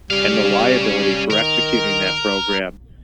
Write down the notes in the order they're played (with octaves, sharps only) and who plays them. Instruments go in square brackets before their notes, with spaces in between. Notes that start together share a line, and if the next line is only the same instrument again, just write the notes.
[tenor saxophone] G3 [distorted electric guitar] C#4 F5
[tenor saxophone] D#3 [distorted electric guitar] A#4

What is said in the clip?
and the liability for executing that program